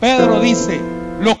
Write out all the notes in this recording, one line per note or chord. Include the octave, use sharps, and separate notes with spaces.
F3 B3 E4 F4 A4 C5